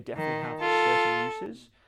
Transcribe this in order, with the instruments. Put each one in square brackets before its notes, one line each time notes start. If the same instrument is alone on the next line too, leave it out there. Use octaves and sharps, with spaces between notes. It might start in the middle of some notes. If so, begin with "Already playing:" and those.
[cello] D#3
[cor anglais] F4 [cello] A4